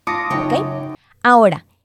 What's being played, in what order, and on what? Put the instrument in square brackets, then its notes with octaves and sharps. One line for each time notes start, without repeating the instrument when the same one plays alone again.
[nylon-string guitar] F4 [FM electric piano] A5 A#6 [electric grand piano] D6 D#6 C#7
[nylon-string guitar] F#2 C#5 G5 [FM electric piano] C#3 D#4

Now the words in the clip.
¿ok? Ahora,